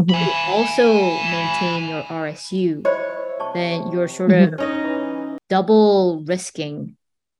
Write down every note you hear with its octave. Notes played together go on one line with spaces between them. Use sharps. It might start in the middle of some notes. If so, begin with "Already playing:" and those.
G#5 B5
E4 C5 C#5 D#5 B5
C3 D5 A5 C#6
C#4 D#4 D#5
E3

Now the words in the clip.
if you also maintain your RSU, then you're sort mm-hmm. of double risking